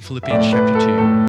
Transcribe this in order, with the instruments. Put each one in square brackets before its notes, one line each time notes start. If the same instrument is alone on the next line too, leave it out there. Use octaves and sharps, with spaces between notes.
[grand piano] E5
A2 A3 D5
B4
A4
A2 A3 A4